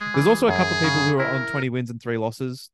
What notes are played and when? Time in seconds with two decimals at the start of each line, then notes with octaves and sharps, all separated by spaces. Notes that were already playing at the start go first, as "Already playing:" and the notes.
Already playing: G#3 G#4
0.14 E3
0.49 F#2 G#4
0.84 C#3
1.19 E4 A#4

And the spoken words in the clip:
There's also a couple of people who are on 20 wins and three losses.